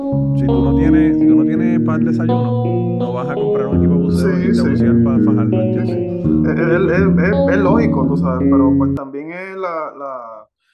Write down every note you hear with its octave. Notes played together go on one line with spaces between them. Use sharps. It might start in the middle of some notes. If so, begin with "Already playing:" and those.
Already playing: C#4
C#2
A#3
D#3
D#3
A#2
A#2
B3
F3
B3
G#3
F2
F2
A#2
A#2
G#2
F#3
F3
D#2
F3
F2
C#4
D#2
F2
C#3